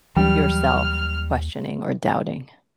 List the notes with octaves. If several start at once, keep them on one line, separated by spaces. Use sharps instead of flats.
D#2 E3 F#3 G3 F6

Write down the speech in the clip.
yourself questioning or doubting